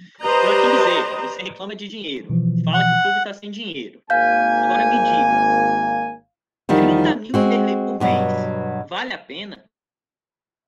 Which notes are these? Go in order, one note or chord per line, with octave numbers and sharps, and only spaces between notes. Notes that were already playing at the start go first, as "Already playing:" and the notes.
G4 B4 C5 D5 D#5 A#5
B2 E3 F3
F#5
G#1 A#3 F5 G#5 G6
E2 D#3 F3 G3
G#3 C4 F#4
G2 B2 F#3